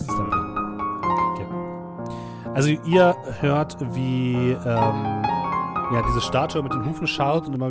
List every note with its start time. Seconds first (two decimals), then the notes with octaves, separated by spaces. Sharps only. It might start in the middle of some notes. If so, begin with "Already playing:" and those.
Already playing: F3
0.09 G#2 C#6
0.32 D#6
0.56 G#2 D#6
0.79 C#6
1.03 F3 C6
1.10 A#5
1.18 C6
1.51 F3
1.98 A#2
2.45 A#2
2.92 C3 A#5
3.40 F2
3.87 F3
4.34 F2
4.77 A#5
4.81 C#3 G#5
5.05 G5
5.24 G#5
5.28 F2 A#5
5.44 C#6
5.52 C6
5.75 F3 D#6
5.84 C#6
5.94 C6
6.03 C#6
6.24 F2
6.70 D#3 D#6
7.18 D#3